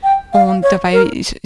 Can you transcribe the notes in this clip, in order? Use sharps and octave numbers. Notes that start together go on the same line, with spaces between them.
G5
F5
C#5
A#4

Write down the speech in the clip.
Und dabei